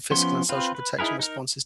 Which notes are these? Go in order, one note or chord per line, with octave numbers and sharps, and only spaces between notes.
F3 B3 C#4 C6
C4 F4 B4
B4
D#4 E4 G#4 A#4 B4
D#4 A#4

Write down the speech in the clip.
fiscal and social protection responses